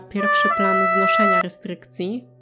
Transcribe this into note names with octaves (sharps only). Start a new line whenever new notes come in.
D5
E5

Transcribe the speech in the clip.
pierwszy plan znoszenia restrykcji,